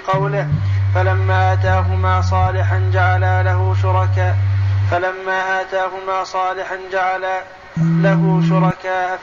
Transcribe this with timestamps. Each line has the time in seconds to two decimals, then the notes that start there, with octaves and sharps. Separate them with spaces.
0.13 D3
0.52 G2
1.66 F#2
2.42 G2
7.76 E3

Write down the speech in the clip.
قوله فلما آتاهما صالحا جعلا له شركاء فلما آتاهما صالحا جعل له شركاء